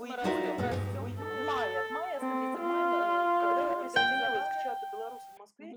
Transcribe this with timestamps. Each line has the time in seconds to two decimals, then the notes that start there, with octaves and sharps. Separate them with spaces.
0.24 D#4 F4 F#4 A#4 D5 E5
0.58 A#2 G#3 B3
0.71 E2 G2
1.23 A4
2.20 C4
2.60 F4
3.96 G5